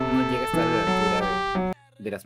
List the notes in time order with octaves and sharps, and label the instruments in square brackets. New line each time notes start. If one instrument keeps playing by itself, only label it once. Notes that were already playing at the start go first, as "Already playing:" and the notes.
Already playing: [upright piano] C3 [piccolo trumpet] A4
[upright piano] E3
F#3
[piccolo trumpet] G4
[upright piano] F#3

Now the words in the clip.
no llega a estar a la altura de, las